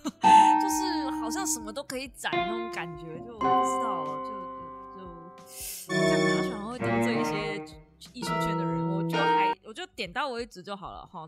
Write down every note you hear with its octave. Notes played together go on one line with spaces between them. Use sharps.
D#4 G5 A5
F4
C4 G4 F#5 C6
D#3 F#3 E4 C#6 A6
A#2
D#3
E3 A#4 E5
D#4 A#4 G5